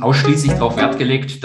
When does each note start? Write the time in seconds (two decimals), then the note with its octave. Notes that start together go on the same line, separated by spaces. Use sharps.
0.24 G#4
0.47 A#1 E3 F#3
0.77 C#4 G4 E5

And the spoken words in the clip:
ausschließlich darauf Wert gelegt,